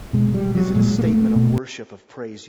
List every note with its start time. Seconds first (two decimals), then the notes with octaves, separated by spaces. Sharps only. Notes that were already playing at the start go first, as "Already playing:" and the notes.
0.13 B2 G#3
0.34 G3
0.55 F#3
0.74 A#2 G#3
0.98 A#3
1.05 A3
1.36 B2